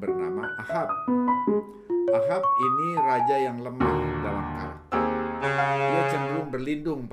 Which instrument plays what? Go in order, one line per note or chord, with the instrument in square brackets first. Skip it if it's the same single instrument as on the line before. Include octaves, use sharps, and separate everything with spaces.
[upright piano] F#4
F#6
E5
D#6
B3
B5
G#3
[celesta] F4
C#5
C#6
D#6
A5
G#5
[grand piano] D#2 A#2 D3 [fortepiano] A#3 F#4
[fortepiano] D#2 E6 [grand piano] C4 G4 G#4
[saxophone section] C#3
[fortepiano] F5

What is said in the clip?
bernama Ahab. Ahab ini raja yang lemah dalam karakter. Ia cenderung berlindung